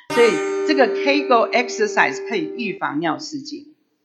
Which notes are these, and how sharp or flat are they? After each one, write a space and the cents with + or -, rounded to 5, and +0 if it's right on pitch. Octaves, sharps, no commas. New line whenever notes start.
G3 +0 D#4 -45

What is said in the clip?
所以这个 Kegel exercise 可以预防尿失禁。